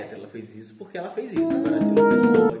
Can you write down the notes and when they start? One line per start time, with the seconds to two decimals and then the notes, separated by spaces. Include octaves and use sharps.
1.36 E4
1.50 C#4
1.65 D#4
1.81 G#3
1.97 A#4
2.11 B3
2.23 A#3
2.34 A4